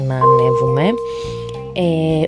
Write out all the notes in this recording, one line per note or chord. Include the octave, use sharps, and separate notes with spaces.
A#4 C6